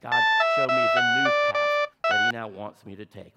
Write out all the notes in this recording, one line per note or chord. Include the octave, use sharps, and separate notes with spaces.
A5
E5
E5
F#5
D5
D5
E5
F#5